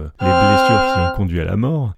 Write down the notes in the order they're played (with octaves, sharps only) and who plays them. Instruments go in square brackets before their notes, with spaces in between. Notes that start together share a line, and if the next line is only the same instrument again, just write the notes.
[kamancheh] C4 F6